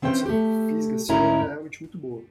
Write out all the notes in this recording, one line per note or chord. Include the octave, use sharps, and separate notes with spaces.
E3 C4 C#4 C5 G5
A3 G4
D2 G#2 C#4 E4 A#4 A#5